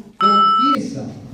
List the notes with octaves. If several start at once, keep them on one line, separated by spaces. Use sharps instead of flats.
E6